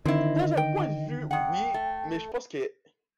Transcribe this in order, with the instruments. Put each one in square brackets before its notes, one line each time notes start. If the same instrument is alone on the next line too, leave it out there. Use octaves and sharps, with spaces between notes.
[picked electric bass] D3 D#3 [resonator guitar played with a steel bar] C4 E4 [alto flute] D#5
[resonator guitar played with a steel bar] G5
[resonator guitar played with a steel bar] F2 F#5 [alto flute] G5
[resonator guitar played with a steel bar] A3